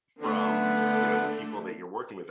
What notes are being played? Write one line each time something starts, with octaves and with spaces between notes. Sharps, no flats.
D3 A3 B3